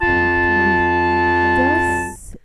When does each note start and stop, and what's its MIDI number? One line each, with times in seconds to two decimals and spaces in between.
0.01 2.13 41
0.01 2.13 65
0.01 2.13 81